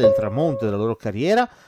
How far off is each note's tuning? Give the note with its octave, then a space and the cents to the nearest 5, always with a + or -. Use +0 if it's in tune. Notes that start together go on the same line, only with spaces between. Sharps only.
C#5 -30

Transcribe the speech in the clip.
del tramonto della loro carriera,